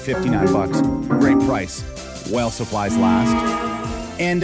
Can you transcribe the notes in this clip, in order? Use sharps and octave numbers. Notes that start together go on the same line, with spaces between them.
F#3 C#5
D#3
F#3 C#4 G4
D#3 A#3 C4 C#4 D#4
C#3 A#3 B3 D4 F4
C#4 D#4 G4
A#3 E4 G#4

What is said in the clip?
59 bucks. Great price. While supplies last. And